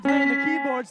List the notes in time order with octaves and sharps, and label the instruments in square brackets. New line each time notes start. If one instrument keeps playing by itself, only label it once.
[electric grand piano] C#4 B6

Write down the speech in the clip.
playing the keyboards